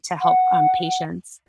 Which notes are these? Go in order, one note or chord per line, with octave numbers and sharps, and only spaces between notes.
F#5